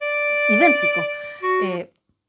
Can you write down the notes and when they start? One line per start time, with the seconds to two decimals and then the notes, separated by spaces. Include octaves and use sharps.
0.01 D5
1.42 F#4